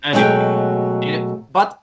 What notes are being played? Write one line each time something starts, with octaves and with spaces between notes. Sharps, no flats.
B2 F#3 G#3 A3 D5 G5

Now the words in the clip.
anything. If- but